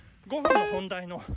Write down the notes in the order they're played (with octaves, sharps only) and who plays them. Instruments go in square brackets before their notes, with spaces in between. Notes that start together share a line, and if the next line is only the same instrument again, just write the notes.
[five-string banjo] D#5
C5
G#4